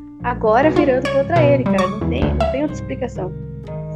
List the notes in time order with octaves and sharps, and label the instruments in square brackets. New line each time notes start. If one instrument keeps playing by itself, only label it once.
[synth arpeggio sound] B2
F4
C#5
B2
G3
C#6
E2
D2
E5